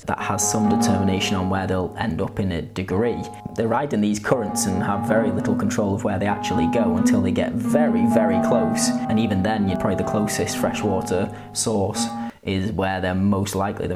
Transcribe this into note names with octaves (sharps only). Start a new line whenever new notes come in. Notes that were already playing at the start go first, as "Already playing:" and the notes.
G#2
G#2
A#2
G#2
G2
G#2
G#2
G#2
A#2
G#2
A#2
C#3
B2
B2
G#3
B3
A#3
B3
A#3
G#3
E3
D#3
E3
D#3
B2
D#3
G3
E3
D#3
B2
A#2
A#2
G#2
A#2
A#2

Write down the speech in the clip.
that has some determination on where they'll end up in a degree. They're riding these currents and have very little control of where they actually go until they get very, very close. And even then, you're probably the closest freshwater source is where they're most likely the